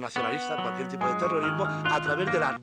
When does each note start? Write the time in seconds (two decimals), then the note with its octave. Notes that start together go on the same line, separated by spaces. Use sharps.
0.16 B3 C#6
0.58 F#3
1.01 G#3 G#5
1.22 C#6
1.43 D#3 F6
1.64 F6
1.85 F4 F#6
2.06 F#6
2.27 A#3 A#6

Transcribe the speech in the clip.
nacionalista, cualquier tipo de terrorismo, a través de las